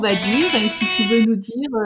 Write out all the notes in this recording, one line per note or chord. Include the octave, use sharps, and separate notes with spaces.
A3
B3
E4
F#4
E4
F#4